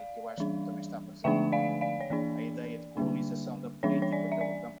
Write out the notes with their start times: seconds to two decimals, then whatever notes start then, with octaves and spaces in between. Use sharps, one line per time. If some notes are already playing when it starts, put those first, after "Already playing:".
Already playing: D5 F5
0.38 E3 G3 D4
1.24 D3 F3 A3 D4 E5 G5
1.52 D5 F5
1.81 D5 F5
2.01 C#5
2.10 E3 A#3 D4 D5
2.97 D3 G3 A#3 D4
3.83 E3 G3 D4 C#5
4.02 C#5
4.12 D5
4.32 E5
4.41 D5